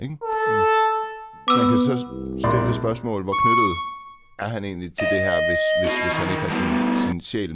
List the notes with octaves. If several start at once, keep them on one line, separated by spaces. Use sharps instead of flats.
A4
B3 D6 E6
C2
A#1 D5 C6
C#6
D#5
F#4 D#5
D#3 E3
G2 B2